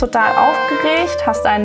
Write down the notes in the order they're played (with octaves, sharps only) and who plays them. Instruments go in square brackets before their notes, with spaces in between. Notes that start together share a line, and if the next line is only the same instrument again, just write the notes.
[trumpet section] A#3 F#5 G5 [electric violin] C5
[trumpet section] D#4 E4 A#4
D5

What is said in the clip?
total aufgeregt, hast deinen